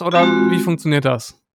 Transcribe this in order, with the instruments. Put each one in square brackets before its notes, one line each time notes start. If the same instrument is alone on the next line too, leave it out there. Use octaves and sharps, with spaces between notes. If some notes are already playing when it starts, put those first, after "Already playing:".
[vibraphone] F4
C4
G#3
F#4